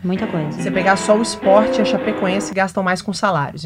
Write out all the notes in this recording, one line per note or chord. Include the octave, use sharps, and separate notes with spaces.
A#2 D#3 F#3
C3
F#3 G#3 A3 E4
B3 C4 D4 F4 B4 C5
D3 D#3 G3 B3 D#4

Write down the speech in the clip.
Muita coisa. Você pegar só o esporte e a Chapecoense gastam mais com salários.